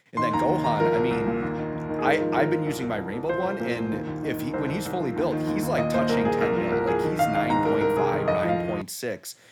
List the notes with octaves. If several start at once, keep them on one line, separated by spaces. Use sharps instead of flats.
D#3 C6
D#2 A#5
D#3
D#3 A#5
F3 A#4
C2
C2
A#2
D#2
D#3
D#3
D#3
G#4
G#2 A#4
F3
F3 A#4
F3
C2
C2
C2
C2
F3 C5
C2
A#2 A#4
C2
D#2
D#2
D#3
D#3
C2 C5
C2
C2
F3
D#2
D#3
D#2
D#2
A#2 D#5
A#2 C5
C2 A#4
A#2 G#4
C2 A#4
F3 A#4
C2 A#4
C2 G#4
D#3
D#3 F5
G#2 F5
G#2 A#5
C2 A#4
C2 A#4
C3 G#4
D#3 A#4
F2 D#5
F3
F5
F3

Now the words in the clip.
And then Gohan, I mean, I I've been using my rainbowed one, and if he when he's fully built, he's like touching 10 mil. Like he's 9.5, 9.6